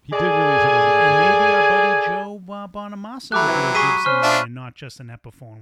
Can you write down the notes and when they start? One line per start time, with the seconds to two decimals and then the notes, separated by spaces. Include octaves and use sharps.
0.13 G#4 A4 D5 G#5
3.32 F#3 A3 G4 B5 D6 F#6
3.47 C3 E3
3.75 G#3 G4 G#4 C#6 B6 D#7
4.05 C#4 C5 C#6 F6
4.22 D4 F4 E5